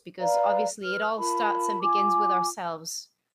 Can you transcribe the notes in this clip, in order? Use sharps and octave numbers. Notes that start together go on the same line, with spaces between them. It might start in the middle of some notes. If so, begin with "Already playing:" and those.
B4 D5 F5 A#5
B4 F6
F4 A#4 A5 B5
F4 G#5 D6